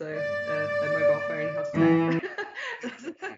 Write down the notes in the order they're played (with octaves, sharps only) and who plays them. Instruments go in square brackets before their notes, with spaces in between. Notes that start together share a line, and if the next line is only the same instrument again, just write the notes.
[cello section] D5
E3